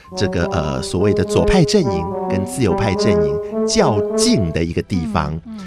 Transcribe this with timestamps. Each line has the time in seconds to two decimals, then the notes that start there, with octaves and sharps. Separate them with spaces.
0.13 F#3
0.41 G3
0.98 G#3
1.26 G#3
1.83 G3
2.11 F#3
2.68 G3
2.95 G#3
3.52 A3
3.81 G#3
4.10 A3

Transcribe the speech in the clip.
这个呃所谓的左派阵营跟自由派阵营较劲的一个地方。